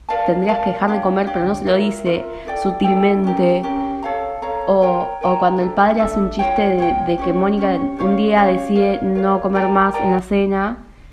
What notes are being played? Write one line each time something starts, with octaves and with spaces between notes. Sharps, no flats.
A#4 D5 F5 A5
A#4 D5 F5 A5
D4 G4 C#5 F5
D4 G4 C#5 F5
F4 A#4 E5
F4 A#4 E5
E4 A4 D5 G5
E4 A4 D5 G5
C#4 G4 A#4
C#4 G4 A#4
A4 C#5 F5 A#5
A4 C#5 F5 A#5
A#4 C#5 G5 A#5
A#4 C#5 G5 A#5
D4 A4 E5
D4 A4 E5
F4 C#5 G5
F4 C#5 G5
C#4 G4 C#5
C#4 G4 C#5
C#4 G4 C#5 F5
C#4 G4 C#5 F5
A#4 C#5 F5
A#4 C#5 F5
A#4 D5 G5 A#5
A#4 D5 G5 A#5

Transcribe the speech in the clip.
tendrías que dejar de comer, pero no se lo dice sutilmente. O, o cuando el padre hace un chiste de, que Mónica un día decide no comer más en la cena